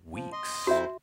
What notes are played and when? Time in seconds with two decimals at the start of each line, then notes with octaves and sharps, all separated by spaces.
0.15 F3
0.32 D#5 C6
0.67 F2 E4 F#4 C5 E5